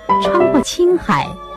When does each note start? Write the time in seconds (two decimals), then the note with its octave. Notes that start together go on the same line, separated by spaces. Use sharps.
0.09 G3 B5
0.25 G3 D5
0.40 C3 E5